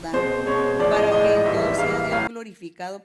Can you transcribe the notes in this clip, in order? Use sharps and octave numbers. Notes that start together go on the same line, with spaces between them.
B2 G#3 C5
B2 G#3 C#5
A2 F3 G#3 D5
D#5
A2 F3 G#3 D#5
G#2 E3 G3 E5
E5
G#2 E3 G3 F5
A2 F#3 F5